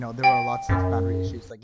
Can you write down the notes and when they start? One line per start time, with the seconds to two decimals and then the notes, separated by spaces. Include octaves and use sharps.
0.24 G5
0.69 F#2